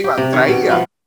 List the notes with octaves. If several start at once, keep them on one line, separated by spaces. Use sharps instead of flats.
G4
C3
D#3 C#5
B2
F3 A3 B3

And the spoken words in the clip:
Iván traía,